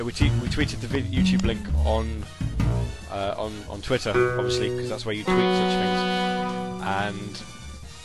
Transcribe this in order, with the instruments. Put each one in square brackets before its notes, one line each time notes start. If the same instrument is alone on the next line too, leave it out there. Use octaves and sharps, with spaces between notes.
[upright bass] A#2
G#2
A2
F#2
F#3
G#3
D2
A1
A#1
[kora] B2
[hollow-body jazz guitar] F#3 [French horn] B3